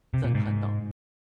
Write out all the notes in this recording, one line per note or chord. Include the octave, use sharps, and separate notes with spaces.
C3
A#2
G#2